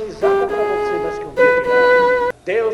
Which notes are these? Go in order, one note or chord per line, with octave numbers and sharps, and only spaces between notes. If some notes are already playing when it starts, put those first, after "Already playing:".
G4
G#4
B4
B4